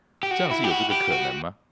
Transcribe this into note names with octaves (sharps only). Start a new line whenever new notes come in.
G4
F#4
E4
G4
F#4
G4
F#4